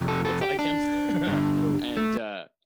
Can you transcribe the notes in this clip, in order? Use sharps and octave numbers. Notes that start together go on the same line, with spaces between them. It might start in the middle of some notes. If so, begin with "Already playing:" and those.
Already playing: F2 C3
A4
A4
G4
D4
G2 D3
A3